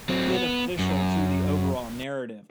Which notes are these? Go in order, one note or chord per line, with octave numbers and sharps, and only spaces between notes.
F#3 C4
B3
F#2